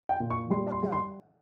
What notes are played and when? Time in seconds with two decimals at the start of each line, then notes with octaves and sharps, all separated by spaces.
0.09 G5
0.20 A#2
0.30 C#6
0.50 G3 C6
0.72 C6
0.83 G3
0.92 C6